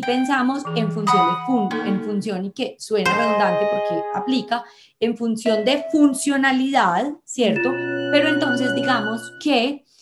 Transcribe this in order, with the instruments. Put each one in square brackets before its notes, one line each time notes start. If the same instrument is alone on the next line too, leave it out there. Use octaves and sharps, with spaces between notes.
[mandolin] G5
[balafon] E3 G#4
[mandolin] F#5 B5 D#6
[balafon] A#3 D#4 A4 [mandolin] C#4
[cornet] G#4 [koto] C5 [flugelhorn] D#5
[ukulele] E5
[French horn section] B2 C#4 [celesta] F4 A6 E7 [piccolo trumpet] F#6